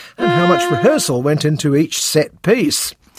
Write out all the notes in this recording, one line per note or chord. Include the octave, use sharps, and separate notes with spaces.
F4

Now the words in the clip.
and how much rehearsal went into each set piece.